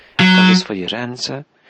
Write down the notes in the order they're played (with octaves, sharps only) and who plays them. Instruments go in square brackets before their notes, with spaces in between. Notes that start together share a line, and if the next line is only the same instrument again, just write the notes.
[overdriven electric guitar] F#3